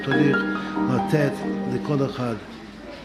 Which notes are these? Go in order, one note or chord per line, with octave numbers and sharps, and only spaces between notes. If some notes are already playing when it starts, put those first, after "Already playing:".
Already playing: G3 G#6 A#6
G3 A#3 D#4 G#6
F6
D#6
G3 A#3 D#4 A#5
G5
D#5
G3 A#3 D#4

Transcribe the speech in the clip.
צריך לתת לכל אחד.